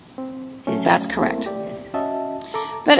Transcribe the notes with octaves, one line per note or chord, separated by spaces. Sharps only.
C4
F#3 A3 C#4
A3 A#3 C4 E4
G4 D5
C#4 F#4 D#5 E5 A5
A4 A#5 D6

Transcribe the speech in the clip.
Is That's that, correct. Yes. But